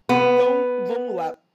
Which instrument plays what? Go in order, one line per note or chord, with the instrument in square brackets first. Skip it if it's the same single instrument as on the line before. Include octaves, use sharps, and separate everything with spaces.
[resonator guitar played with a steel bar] B3